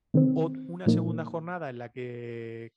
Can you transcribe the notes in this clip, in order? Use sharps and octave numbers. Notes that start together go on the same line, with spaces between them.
C3 D#3 C4
A#2 F3 A#3 D#4